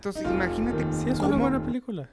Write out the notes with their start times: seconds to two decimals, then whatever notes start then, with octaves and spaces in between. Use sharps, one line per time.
0.15 D#4
0.24 F1 F4
0.70 D#2 D#3
1.16 F1